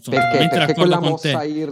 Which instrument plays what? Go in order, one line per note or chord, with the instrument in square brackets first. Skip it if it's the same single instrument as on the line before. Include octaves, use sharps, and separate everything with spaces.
[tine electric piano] F5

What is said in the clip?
totalmente Perché d'accordo quella con mossa te.